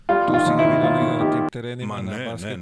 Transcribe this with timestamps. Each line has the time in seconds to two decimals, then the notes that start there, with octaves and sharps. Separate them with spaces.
0.09 G3 F4
0.28 D#3
0.34 F4
0.46 D#2
0.59 E4
0.65 D#3
0.83 D#2 F4
1.02 D#3
1.20 D#3 G4